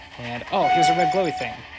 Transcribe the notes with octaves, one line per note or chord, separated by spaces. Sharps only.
F#5